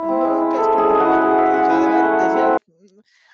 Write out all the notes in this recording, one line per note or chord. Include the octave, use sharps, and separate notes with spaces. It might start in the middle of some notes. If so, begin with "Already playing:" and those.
Already playing: E4
C4
G#3
E4
G#3 A4
C#4 G#4
G#3
G#4
F#4
E4
G#3 G#4
C#4 E5
G#3 F#5
E4 G#5
E4 F#5
A3
F#3
C4